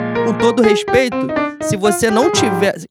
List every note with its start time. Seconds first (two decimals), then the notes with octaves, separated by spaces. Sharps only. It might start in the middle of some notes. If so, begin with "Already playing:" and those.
Already playing: A#2 F3 G#3
0.15 A#4
0.40 A#4
0.64 G#4
0.88 G4
1.12 C4
1.29 D#4
1.36 D4
1.60 D#4
1.85 F4
2.09 G4
2.22 G#4
2.33 G#2 G3 G4